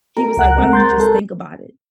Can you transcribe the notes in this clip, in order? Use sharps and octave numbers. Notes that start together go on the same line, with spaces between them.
A#4
C#2 F#5 F#6
G#3 C4
C6 G6 A6
A4